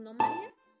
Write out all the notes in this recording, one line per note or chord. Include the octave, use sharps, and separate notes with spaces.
A5